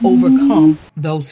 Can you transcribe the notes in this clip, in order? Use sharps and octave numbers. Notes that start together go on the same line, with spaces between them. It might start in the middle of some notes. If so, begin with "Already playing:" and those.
A#3
B3
C4
C#4
D#4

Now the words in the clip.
overcome those